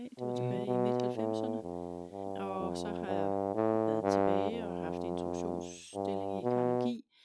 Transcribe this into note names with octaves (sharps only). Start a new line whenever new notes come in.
B2
B2
A2
F2
G2
F2
G2
A2
G2
F2
G2
B2